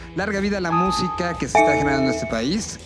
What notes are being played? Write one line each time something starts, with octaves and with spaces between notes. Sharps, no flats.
G#5 A5 D#6
D#4 A4 E5 G#5 C#7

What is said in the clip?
Larga vida a la música que se está generando en este país.